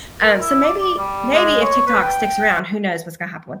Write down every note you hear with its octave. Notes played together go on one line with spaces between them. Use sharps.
A#4
E4
D5
D5
G3
G#3
C#5
B4
G5